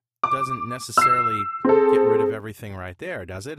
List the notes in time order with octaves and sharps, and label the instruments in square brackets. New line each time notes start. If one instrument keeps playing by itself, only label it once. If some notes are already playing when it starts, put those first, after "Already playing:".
[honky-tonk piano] D6
E6 C7
[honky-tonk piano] C4 A4 [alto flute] G#4